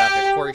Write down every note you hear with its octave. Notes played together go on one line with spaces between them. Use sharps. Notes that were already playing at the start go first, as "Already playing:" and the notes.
Already playing: G4